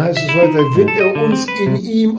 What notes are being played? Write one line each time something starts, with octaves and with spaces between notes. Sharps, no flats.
E5
E4
D#4
C6
G#2
A4
D#5
D3
C4
B4
C3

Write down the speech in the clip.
heißt es weiter, wird er uns in ihm